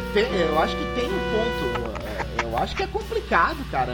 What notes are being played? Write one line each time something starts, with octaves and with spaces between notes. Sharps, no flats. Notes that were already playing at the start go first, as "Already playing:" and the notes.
Already playing: F#3 B3 A#4
A#2 F#3 B3 D5
A#2 F#3 B3 B4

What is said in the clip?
Tem, eu acho que tem um ponto. É, eu acho que é complicado, cara.